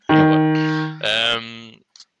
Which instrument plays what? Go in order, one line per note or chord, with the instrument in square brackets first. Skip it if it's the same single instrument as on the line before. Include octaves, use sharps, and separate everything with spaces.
[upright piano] D#3